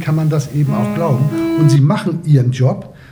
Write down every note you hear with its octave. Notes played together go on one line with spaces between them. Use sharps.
G#3
E4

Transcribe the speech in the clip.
kann man das eben auch glauben und sie machen ihren Job.